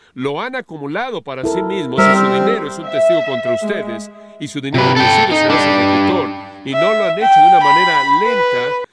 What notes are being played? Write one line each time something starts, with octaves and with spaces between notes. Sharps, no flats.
E4 A4 A#4
G3 G4 A#4 C5 E5
C4
E5
G#3
C3 B4
A4 G5
D#4
G3 D4
E5
G5
B5
B4